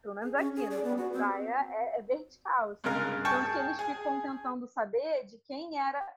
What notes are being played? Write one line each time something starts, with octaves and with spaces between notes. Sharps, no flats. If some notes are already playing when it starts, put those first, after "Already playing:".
G#4
C#4
G#4
D5
B3
F#4
C4
G2 C#3 G#3 A#4 F5
G#4 G5 A5 C#6
G#4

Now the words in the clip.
Pelo menos aqui no Conto da Aya é, é vertical, assim. Tanto que eles ficam tentando saber de quem era